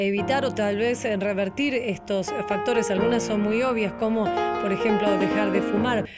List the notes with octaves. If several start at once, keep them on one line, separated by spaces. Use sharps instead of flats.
G#1 G#2 F3 F4
G#4
G#4
A#4
A#1 A#2 F3 A#4
F4
G#4
G#4
A#4
G#4
D#4
D#4
C4
A#3
G#1 G#2 D#3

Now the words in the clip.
evitar o tal vez revertir estos factores. Algunas son muy obvias, como por ejemplo dejar de fumar.